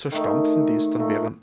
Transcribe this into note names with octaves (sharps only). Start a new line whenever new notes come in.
D#3 A3 D#4
A#2 A3 D#4